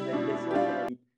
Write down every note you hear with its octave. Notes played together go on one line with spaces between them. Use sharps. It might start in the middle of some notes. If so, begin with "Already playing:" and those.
Already playing: G3 E4
B2 D4
B2
G4
G3 D4 F4